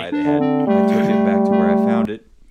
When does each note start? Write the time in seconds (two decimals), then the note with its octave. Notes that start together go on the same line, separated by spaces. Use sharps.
0.12 D4
0.26 D3
0.40 C4
0.67 G3 A3
1.09 A3
1.51 A3